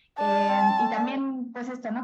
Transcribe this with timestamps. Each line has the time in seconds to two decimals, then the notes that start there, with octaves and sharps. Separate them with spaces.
0.18 D4 A5
0.49 C4
0.79 A3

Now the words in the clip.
Eh, y también, pues esto, ¿no?